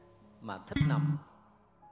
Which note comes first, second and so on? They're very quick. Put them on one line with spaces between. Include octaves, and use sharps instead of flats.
C#4 D3 E3